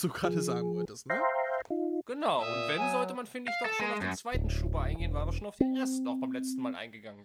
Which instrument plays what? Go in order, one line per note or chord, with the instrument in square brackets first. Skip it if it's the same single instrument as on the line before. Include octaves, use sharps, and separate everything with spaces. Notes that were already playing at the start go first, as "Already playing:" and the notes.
[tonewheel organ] F3 G#4
C5 E5 F5 G5 A#5 C6
D#4 F4
[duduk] A#2 [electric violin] E5 D#6
[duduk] F#3 [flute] G#5
[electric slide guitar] F5
A4
G#3
F#2
[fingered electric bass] D1
E1
C4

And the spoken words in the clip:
du gerade sagen wolltest, ne? Genau, und wenn, sollte man, finde ich, doch schon auf den zweiten Schuber eingehen, weil wir schon auf den ersten auch beim letzten Mal eingegangen